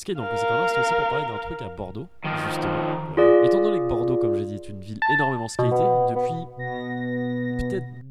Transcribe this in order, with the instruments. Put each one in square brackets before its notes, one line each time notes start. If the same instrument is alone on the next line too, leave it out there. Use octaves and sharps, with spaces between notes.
[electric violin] A#4 F5
[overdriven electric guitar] D#3 F3
[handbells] F4 G#4 D5
[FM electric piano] A5
[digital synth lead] B2
[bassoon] B3
B3
[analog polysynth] B2 B3 A#6